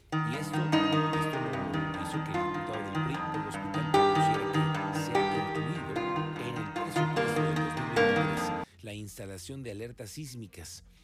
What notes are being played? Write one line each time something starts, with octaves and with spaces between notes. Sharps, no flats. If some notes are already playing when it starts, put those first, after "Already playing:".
D#3
G2
D#3
G2 D#4
D#3
D#3
C3
G2
D#3
F2
D#3
G2 F4
D#3
G2
D#3
F2
D#3
G2
D#3
G2 G4
D#3
G2
D#3
G2
D#3
G2 G4
D#3
D#3
C3
G2 F4
D#3
G2
D#3
G2 F4
D#3 F4
G2 A#3
D#3
D#3
C3
G2 A#3
D#3
F2